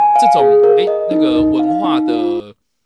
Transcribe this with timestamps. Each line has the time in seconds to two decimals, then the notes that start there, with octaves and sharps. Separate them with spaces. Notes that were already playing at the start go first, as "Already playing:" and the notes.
Already playing: G#5
0.16 F5
0.39 G#4
0.63 A#4
0.87 D#5
1.11 D#4
1.36 D#4
1.59 F5
1.84 D#4
2.08 F4